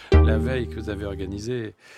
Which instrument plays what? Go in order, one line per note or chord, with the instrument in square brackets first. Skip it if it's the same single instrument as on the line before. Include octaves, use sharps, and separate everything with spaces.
[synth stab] D#2 G4